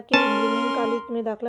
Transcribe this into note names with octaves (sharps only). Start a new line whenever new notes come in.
C#4 A#4 A5 C6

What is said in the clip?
کہ انجینئرنگ کالج میں داخلہ